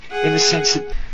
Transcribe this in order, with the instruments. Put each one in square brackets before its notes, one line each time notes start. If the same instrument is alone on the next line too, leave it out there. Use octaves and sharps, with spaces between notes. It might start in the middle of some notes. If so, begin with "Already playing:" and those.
[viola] G#4 F#5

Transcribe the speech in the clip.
in the sense that